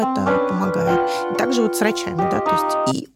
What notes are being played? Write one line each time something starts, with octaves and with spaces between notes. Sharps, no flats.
C4
C#4 D4 B4
F4 F#5 G5 D6
C#6
G4 D#5
D#4